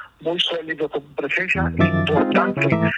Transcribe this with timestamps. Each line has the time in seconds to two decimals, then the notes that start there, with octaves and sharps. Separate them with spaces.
1.55 E2
1.79 F#2 D#3 F3 E5 D6 A6
2.16 G#3 C4 D#4 F4 G#4
2.34 G3 B3 G4 B4 D#5
2.57 C#3 C#4 E4 F4
2.72 G#2 E3 A3 E5 A#5 D6